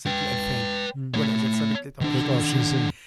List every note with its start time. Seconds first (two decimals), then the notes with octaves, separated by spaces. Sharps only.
0.06 B4 G5
1.14 A3 C#5
2.01 D#3 D4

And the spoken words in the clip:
ال 2000 ولا إزال صارت 23, 23 سنة سنة